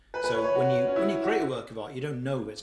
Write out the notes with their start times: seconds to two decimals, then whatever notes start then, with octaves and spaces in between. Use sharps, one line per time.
0.14 B4
0.24 B4
0.34 C#5
0.44 C#5
0.55 F#4
0.87 C#4
0.96 E4
1.24 F#4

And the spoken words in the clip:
So when you when you create a work of art, you don't know where it's